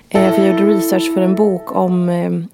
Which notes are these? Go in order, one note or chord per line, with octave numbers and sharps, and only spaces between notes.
E4 A4 E5